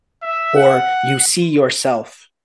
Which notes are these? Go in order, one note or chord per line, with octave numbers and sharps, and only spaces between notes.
E5
F#5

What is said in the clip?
or you see yourself